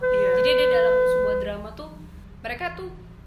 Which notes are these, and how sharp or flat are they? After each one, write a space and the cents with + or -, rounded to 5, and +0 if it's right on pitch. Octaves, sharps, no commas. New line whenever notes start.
B4 +40